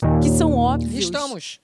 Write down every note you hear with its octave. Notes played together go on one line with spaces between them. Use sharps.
D#2 A#2